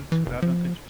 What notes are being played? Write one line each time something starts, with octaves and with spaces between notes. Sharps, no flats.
E3
F1
F3